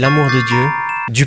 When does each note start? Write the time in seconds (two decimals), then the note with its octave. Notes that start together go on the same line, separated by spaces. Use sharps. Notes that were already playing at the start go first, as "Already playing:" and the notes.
0.03 C#6 F6 G6 A6 C7 D#7
0.29 D6 G6 A6 C7
0.48 A#5 B5 A6 C7 D7
0.89 E7